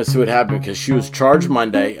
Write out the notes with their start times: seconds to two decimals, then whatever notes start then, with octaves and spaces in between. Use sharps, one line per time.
0.08 C#3
0.49 C#3
0.91 C#3
1.34 F3
1.75 C#4